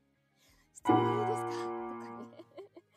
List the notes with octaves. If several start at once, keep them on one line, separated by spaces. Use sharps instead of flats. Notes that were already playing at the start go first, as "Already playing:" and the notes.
A#2 F#5 B5